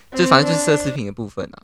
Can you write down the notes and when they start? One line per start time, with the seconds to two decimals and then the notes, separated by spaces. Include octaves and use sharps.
0.13 C4
0.44 D4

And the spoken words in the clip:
就反正就是奢侈品的部分啊。